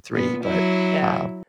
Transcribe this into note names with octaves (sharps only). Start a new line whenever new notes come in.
A#2 B3
F#3 E4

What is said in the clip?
3, but yeah. Uh,